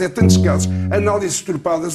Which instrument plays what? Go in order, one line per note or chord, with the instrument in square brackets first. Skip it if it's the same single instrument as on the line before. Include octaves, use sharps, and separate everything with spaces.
[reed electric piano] F#2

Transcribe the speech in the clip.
É tantos casos. Análises turpadas.